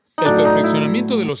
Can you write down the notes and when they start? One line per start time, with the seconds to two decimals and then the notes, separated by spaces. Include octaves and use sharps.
0.18 D#4
0.25 A2 F#3 A3 D4
0.45 D#4
0.64 E4